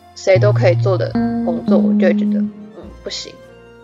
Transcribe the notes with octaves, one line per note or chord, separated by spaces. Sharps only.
A#2
A#3
G#3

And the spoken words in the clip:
谁都可以做的工作，我就会觉得嗯不行。